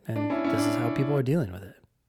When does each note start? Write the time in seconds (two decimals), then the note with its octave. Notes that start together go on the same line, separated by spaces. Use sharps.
0.16 D4
0.30 C#4 E4
0.44 C#4 E4
0.58 D4